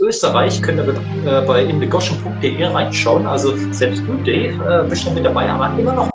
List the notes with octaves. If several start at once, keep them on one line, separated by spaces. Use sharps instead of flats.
G#2 F3 G#3
G#4
G#2 D#3 G3 G4
G#2 F3 G#3
G#2 D#3 G#3 D#4
G#2 G3 D4
G2 D3 F3
F2 D3 F3 G#3 C4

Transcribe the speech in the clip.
Österreich, könnt ihr äh, bei indegoschen.de reinschauen. Also selbst du, Dave, äh, bist schon mit dabei, aber immer noch